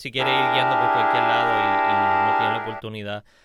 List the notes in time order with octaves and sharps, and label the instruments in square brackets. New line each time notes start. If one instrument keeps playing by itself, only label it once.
[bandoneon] D4 E4 G4 G#4 A#4 E5